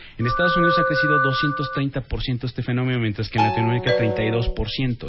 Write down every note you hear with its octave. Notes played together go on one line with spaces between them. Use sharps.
C5 D6 F#6
F#3 G#5 A5
B4 D5